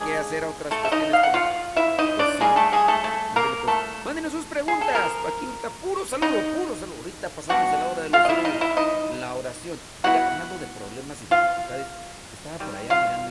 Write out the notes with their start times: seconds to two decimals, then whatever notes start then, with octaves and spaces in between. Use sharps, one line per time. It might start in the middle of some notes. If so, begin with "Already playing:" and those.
Already playing: F3 G#3 A#3 D4 G#4
0.71 A3 A4
0.85 E5
0.92 D#4 D#5
1.13 F5
1.23 F#5
1.34 F4 F5
1.77 E4 E5
1.99 D#4 D#5
2.19 D4 D5
2.40 G3 G#3 A#3 D#4 G#4
2.56 A3 A4
2.72 G#3 G#4
2.88 A3 A4
3.04 A3 A4
3.36 A#3 A#4
3.68 A3 A4
4.68 G#4
4.81 A4
4.95 C3 F3 A#4
6.22 D#4 D#5
7.49 G3 B3 D4 F#4 F#5
8.13 F4 F5
8.25 D#5
8.29 E4 E5
8.45 D#4 D#5
8.61 E4 E5
8.77 D#4 D#5
10.04 G3 B3 E4 F#4 F#5
11.31 F4 F5
12.60 D#3 G3
12.90 F4 F5